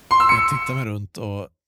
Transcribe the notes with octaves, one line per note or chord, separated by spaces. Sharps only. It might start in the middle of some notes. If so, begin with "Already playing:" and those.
C6
E6
C#7